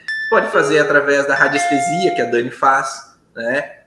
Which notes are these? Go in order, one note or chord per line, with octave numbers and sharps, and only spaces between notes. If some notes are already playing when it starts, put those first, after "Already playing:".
A6
G#4
A6
F5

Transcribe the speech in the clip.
Você pode fazer através da radiestesia que a Dani faz, né?